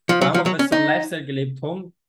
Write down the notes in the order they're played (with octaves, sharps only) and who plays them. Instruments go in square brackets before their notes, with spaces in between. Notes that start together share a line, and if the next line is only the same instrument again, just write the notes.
[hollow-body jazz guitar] F3
F#3
F3
F#3
C#4
D#4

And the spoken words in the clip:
Aber einfach, weil sie so einen Lifestyle gelebt haben,